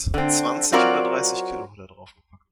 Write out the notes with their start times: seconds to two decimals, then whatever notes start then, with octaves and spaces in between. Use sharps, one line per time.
0.14 D3 C4
0.72 F#3 C4 F4 F#4 A#4 D5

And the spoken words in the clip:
20 oder 30 Kilo hat er drauf gepackt?